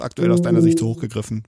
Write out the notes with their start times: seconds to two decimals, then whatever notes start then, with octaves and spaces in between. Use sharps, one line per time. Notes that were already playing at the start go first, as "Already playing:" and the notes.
0.20 F3
0.51 E3